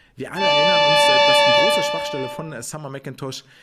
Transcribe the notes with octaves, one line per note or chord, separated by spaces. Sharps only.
D5 A5